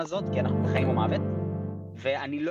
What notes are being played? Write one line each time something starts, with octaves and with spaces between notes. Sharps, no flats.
G2 D3 E3 F3 G3 A3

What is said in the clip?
הזאת, כי אנחנו בחיים okay. אוקיי. או מוות, ואני לא